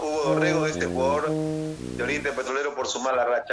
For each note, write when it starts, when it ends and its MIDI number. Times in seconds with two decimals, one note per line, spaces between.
0.25 0.69 51
0.73 1.15 41
1.26 1.72 51
1.77 2.25 35